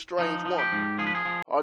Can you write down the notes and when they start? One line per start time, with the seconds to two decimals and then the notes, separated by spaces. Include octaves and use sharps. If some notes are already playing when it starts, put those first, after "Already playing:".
0.19 F3 D#4
0.46 F3
0.59 G4
0.72 G#2
0.99 F3 G#4
1.07 B4
1.15 G#4
1.25 F3